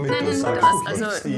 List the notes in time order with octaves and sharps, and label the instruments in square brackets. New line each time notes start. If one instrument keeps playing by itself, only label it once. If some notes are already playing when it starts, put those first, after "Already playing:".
[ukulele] B4
A4
B4
B5